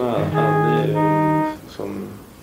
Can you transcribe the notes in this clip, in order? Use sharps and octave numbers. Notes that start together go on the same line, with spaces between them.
G2 D#3
D#3 G#4
D#4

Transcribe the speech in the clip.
har aldrig eh, som